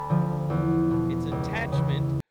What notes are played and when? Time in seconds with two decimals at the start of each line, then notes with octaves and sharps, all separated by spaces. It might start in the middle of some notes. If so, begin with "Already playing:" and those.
Already playing: D2 A5 B5
0.09 D3 F3
0.50 E2
0.90 B2
1.31 C#2
1.72 C#3
1.77 E3